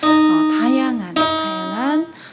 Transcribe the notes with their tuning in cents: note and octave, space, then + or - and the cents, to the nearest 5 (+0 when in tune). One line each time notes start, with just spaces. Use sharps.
D#4 -10
D#4 +35